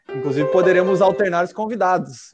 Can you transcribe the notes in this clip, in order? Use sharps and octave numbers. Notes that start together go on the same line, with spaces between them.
G4
A4
C5
C5
D5
C5
C5
G4